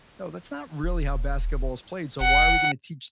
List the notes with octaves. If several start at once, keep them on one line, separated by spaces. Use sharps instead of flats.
D#1
F1 F#5